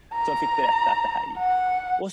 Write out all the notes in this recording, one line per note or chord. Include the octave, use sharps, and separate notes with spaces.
A#5
F#5